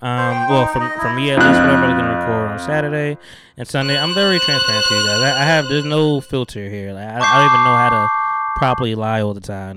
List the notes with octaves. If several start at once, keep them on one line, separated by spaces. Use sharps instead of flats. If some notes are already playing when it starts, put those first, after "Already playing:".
C5
G5
D#4
D#5
E4
F2 F#6
C5 F#6
A5 C#6 D6 G6 C7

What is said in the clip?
Um, well, for for me at least, whatever I was gonna record on Saturday and Sunday. I'm very transparent to you guys. I, I have there's no filter here. Like I, I don't even know how to properly lie all the time.